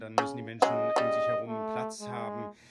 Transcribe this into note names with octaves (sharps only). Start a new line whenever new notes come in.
C#3
C#3 F#3 G#3 D#5
C#3 G3
A3
G#3